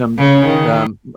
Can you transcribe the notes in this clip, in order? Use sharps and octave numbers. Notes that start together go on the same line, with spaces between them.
C#3
D#3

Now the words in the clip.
Um, um,